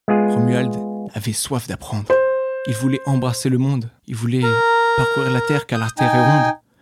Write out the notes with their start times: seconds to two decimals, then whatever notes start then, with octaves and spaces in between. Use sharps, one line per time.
0.08 G#3 B3 F4 G#4
2.10 C5
4.43 A#4 A#5
5.74 D#6 G6
5.98 D#4 G5 G#5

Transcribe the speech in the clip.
Romuald avait soif d'apprendre. Il voulait embrasser le monde. Il voulait parcourir la terre, car la terre est ronde.